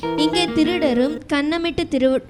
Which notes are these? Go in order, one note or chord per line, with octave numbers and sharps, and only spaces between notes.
E3 A#4
A#4
G#4
A#3
A#2 A#3
B2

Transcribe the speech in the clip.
இங்கே திருடரும் கன்னமிட்டு திரு